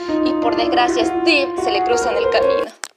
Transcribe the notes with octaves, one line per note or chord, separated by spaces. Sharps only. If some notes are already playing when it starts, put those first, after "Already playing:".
Already playing: F4
D#4
D#4
D4
F4
E4
F4
F#4
F4
F#4
G#4
A#4
B4
C5
C5
C#5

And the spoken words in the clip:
Y por desgracia, Steve se le cruza en el camino.